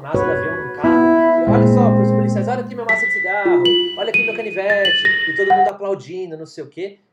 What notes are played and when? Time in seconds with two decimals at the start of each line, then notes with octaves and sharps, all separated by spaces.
0.14 F#4 B4 C#5
0.84 B3 E4
1.47 A#2 G#3 C4
2.89 B6
3.45 F4
3.65 F#7
4.14 D#7
4.70 A6
4.85 F#7
5.05 A#6
5.50 F#5